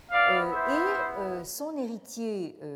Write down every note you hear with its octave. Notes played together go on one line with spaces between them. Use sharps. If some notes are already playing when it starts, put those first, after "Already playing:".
B3 E4 D5 F5
C5 E5